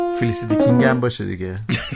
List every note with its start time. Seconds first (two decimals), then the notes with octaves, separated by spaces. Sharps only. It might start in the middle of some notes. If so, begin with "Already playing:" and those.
Already playing: F4
0.50 D#4
0.60 C#4
0.69 B3
0.79 A#3